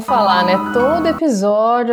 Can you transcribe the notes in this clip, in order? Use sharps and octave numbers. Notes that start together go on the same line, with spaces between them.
G#3 B5 D#6
B5 D#6
D#4
E6
F#6
E2 C#6 E6